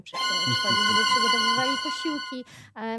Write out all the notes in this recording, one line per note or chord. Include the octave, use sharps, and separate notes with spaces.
C6 F#6